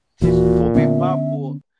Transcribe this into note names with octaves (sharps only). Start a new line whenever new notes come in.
D#1 A#2 E3 F#4
D3 B3 C#4 E5